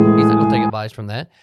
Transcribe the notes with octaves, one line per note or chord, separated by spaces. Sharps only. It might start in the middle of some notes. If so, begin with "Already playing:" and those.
Already playing: A2 E3 G#3 G#4